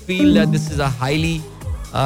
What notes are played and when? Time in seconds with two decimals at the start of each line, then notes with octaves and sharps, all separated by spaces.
0.19 D4
0.31 G#3
0.43 D#3